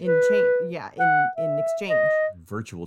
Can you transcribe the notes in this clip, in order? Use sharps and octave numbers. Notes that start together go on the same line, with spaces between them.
B4
F#5
E5
D#5